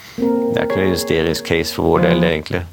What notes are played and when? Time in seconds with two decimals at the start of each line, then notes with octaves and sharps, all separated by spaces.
0.18 A#3 C4 A#4
0.70 G#4 C#5
1.95 F3 G#3 B3 F4 C5